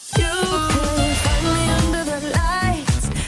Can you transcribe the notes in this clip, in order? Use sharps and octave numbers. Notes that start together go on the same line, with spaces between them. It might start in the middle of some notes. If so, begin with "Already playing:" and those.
G5
D#4
F5
E5
G#2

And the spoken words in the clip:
You can find me under the lights,